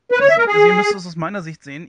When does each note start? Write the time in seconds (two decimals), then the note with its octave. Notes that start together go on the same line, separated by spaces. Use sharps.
0.11 B4
0.20 C#5
0.29 E5
0.38 A#4
0.47 G#4